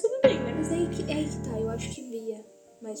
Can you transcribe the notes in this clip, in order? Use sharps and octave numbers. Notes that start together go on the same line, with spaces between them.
D#2 A#2 G3 A3 C#4